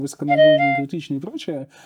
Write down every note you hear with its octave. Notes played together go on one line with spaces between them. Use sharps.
F5
D#5
F5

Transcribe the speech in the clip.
высоконагруженные, критичные и прочее,